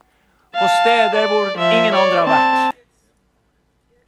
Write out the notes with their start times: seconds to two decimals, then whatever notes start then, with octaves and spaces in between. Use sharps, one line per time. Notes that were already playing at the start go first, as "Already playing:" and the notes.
0.55 F5 A5
1.15 D5
1.58 F3 E5
1.94 C#5 D5
2.24 C4 A5